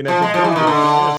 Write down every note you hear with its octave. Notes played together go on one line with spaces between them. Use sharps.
F3
G#3
F3
E3
D#3
D3